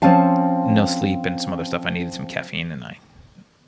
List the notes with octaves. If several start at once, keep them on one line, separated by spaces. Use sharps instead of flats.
F3 C4 C#4 F5 A5